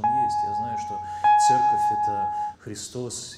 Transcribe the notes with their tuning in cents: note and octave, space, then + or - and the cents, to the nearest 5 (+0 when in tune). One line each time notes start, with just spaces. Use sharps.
G#5 +15
G#5 +15